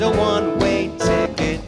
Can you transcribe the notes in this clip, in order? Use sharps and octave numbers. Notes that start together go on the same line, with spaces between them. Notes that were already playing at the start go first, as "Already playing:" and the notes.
E3 B3 E4 A4
A3 C#4 E4 B4